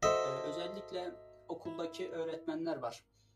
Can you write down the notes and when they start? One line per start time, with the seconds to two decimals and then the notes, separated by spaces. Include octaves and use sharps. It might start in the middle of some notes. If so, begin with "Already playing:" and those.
0.03 F#4 A4 C5 D#5 E5
1.65 E4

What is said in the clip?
E, özellikle okuldaki öğretmenler var.